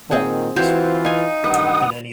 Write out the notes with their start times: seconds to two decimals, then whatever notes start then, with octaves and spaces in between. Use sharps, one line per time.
0.11 A#2 D#3 C4 G#4 F#5
0.56 E3 C4 F4 F#4 C5 C#5
1.05 D#4 F5 G#5
1.44 A1 G2 D#3 B4 F#5 D#6